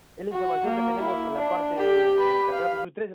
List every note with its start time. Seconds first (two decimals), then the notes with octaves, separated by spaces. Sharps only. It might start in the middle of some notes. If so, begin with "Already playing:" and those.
0.32 F#4
0.64 A#3
1.01 E4
1.37 D4
1.77 G4
2.19 B4
2.52 F5